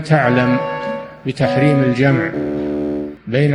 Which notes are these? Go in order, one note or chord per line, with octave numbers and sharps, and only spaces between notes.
D4 B4 C#5
B3 C#5
E3
D2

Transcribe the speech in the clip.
تعلم بتحريم الجمع بين